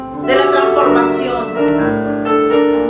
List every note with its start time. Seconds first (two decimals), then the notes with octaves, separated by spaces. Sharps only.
0.24 F#4 E5
1.58 D#3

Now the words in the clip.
de la transformación.